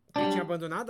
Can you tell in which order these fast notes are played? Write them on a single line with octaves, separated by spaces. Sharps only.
D4 F#3 G3